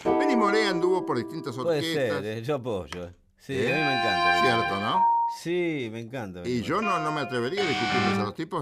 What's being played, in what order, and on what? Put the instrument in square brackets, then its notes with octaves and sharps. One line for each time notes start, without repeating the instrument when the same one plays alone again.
[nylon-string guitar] E4 G4 A4 D#5 F#5
[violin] F4 G5 [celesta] D#7
[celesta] A#5
[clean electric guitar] F4
[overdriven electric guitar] D#4 F#5
[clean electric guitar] G#2 G3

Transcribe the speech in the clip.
Benny Moré anduvo por distintas Puede orquestas. ser, eh, yo apoyo. Sí, ¿eh? a mí me encanta. Benny Cierto, Moré. ¿no? Sí, me encanta. Y yo no, no me atrevería a discutirles a los tipos